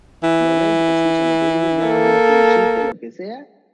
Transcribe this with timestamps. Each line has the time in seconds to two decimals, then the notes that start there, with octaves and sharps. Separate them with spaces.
0.23 E3
1.83 A#3 A4